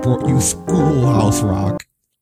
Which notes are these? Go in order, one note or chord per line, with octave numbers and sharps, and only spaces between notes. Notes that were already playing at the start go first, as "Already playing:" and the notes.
Already playing: C4 D#4
F2 D#3 G#3
D#2 D#3 G#3 D#4 G4
G4 B4
D4 F4
C2 B2 G3
D3 F3